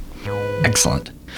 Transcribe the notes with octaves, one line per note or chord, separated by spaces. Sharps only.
G#2 B4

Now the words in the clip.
Excellent.